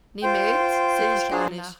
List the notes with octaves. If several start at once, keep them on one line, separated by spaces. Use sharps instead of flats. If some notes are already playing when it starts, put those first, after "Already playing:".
F4 C5 G5
D4 F4 G#4 C5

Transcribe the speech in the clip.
Nee, Mails sehe ich gar nicht.